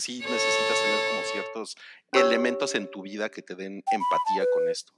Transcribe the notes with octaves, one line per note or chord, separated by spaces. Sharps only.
A4 C#5
C#4 D4 G4 C#5 C#6 E6
G5
B5
A5
B4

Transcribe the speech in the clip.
sí necesitas tener como ciertos elementos en tu vida que te den empatía con esto.